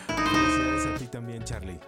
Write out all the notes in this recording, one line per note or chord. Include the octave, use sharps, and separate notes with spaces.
E4
D#4
C5
D#4